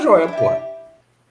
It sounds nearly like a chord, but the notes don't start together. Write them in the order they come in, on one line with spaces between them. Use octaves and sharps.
E4 D4 E5 G4